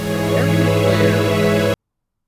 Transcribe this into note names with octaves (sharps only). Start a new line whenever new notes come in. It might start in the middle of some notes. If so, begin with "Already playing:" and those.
Already playing: G#2 E3 G#4 C#5
B4 E5
B4 E5
G#4 C#5